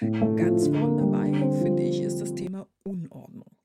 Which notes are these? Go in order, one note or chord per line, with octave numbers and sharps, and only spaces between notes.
A2
A3
F3
D3
A#3
G3
D3
C4
F3